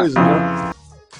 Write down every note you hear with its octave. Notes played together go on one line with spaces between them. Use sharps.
F2 C#3 E3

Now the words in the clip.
coisas, né?